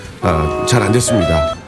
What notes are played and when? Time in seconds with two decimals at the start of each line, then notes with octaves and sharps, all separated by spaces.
0.23 G#3 D#4 F#4
1.08 A2 G4 C#5 D#5
1.21 E5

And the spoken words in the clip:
아, 잘 안 됐습니다.